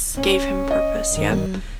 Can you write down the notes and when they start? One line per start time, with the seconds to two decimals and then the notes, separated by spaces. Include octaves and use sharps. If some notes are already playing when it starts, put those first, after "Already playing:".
0.16 C#4
0.71 D#5
1.12 G2 D#3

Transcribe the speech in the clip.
gave him purpose. Yep, Mm.